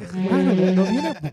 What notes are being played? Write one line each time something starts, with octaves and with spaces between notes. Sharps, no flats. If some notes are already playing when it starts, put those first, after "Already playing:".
F#3
A5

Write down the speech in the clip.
Claro, no, no viene.